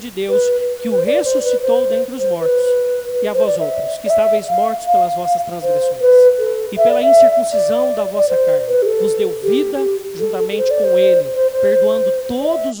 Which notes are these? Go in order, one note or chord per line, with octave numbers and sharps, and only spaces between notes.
B4
B4
C5
D5
C5
B4
C5
C5
B4
C5
D5
E5
D5
E5
F5
F5
C5
B4
A4
E5
D5
E5
D5
D5
C5
B4
G4
A4
G4
A4
A4
C5
D5
C5
C5
C5
D5
E5